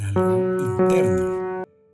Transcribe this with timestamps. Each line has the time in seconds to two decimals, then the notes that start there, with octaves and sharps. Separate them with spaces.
0.16 F#3
0.79 F#3